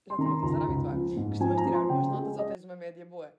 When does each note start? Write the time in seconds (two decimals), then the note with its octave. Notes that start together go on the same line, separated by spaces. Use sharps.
0.10 C6
0.18 D#3 A#5
0.25 C6
0.42 C#2 A#5
0.68 C#2
0.92 F3
1.16 G#2
1.40 F3 G#5
1.57 A#5
1.65 F3
1.74 C6
1.89 C#3 G5
2.14 G#3
2.39 D#5